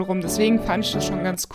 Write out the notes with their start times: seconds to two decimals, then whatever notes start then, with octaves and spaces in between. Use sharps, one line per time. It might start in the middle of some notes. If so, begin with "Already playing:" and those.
Already playing: D5
0.24 D2 D3 F#3 A3
0.58 E1 E5
0.93 D2 D3 F#3 A3